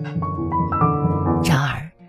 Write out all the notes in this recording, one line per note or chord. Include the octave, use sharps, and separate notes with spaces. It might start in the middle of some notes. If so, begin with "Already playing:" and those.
Already playing: D3
F#1
C#6
E2
B5
F#1
E6
D3 D6
F#1
E2